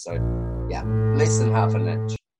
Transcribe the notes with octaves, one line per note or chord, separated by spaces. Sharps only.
A#1
A2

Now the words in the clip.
So yeah, less than half an inch.